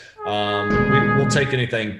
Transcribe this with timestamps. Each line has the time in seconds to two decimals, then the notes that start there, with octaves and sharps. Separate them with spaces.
0.18 G#4
0.70 D#1 B2 G#3